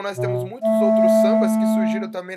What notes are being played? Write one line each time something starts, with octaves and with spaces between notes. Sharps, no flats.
B2
A3 E5